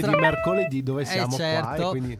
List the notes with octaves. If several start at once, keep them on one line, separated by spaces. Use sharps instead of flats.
D5
C5
A#5
E5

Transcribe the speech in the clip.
noi di mercoledì dove eh, siamo eh, certo, qua, quindi...